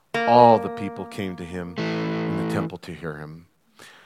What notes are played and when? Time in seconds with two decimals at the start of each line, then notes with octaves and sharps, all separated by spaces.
0.14 A#3
1.78 E3 A3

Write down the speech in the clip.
all the people came to him in the temple to hear him.